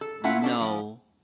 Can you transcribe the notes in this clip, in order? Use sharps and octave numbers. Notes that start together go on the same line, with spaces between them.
A4
A3 C#4 E4 F4 E5 F#5
C#4 D4 A4
F3